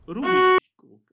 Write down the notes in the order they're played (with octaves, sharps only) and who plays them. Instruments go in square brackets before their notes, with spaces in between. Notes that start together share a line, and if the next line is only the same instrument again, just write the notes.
[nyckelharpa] F#4